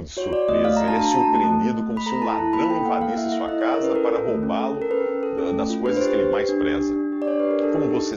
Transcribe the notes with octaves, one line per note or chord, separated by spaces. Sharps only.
F#4 C#5
F#4 D5
A3 D#5
A3 F5
A#5
F#4
A5
D4 A#5
F#4 A5
A3
A3
A3
A3
A3
B5
A4 A#5
E4 A5
E4
A#3 B5
A4 G5
A#3 F#5
A#3 F5
E4 E5
A4 E5
E4 D#5
C#5
E4
A#4
C#4 B4
A4 A#4
F4
A3
C#4
A4
A4
A#4
C#4 B4
C#4
A4
C#4
A3
F4
D4 B4
G4 C5
B4
G4
G4
D4
G4
D4
D4
G4
D5
D4 C#5
B4
G4
A#4
D4 A4
G4
D#4